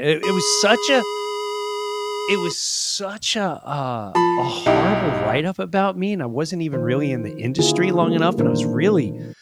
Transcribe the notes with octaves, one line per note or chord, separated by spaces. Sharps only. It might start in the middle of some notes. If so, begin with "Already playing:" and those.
G#4 B5
F3 A5 B5
B1 D#4 E4 G4
D#3 F3 C5
D3 A#3 E4 F4 G#4
G3 A3 A#3
A#2 D#3 E3 D4 A#4 C5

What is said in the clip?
It, it was such a it was such a uh, a horrible write up about me, and I wasn't even really in the industry long enough, and I was really